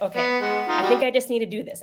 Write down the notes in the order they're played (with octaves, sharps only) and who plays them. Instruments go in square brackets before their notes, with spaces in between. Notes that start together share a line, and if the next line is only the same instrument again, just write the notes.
[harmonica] B3
G#3 F#5
D#4 F4
G3 F#4